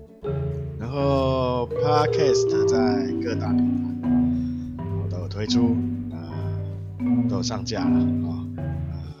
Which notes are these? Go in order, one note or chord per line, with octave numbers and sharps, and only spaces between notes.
E2 C#3 E3 G#4
E2 C#3 E3
A#4
A#2 B4
A#4
G#4
G4
E4
G2 E3 G4
B3
C#4
E4
G2 D#3 C#4
B3
C#4
E2 C#3 E3 B3
G2 E3
B3
G2 E3 A#3
G2 D#3
B3
A#2 A#3
C#4
G2 D#3 B3
E2 C#3 E3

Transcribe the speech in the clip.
然后 Podcast 在各大平台 啊都有推出啊，都有上架了啊，那